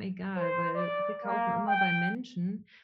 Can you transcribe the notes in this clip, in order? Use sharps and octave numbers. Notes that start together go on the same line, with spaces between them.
C5
D5
A#3
G5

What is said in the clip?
egal, weil wir kaufen immer bei Menschen